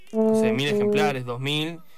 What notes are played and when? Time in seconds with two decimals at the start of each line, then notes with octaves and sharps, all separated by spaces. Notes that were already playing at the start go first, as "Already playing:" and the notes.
0.14 A3
0.69 G#3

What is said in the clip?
no sé, mil ejemplares, dos mil,